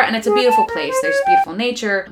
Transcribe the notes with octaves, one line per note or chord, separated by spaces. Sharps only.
G#4
A5
A#4
C5
C#5
G5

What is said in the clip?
And it's a beautiful place. There's beautiful nature.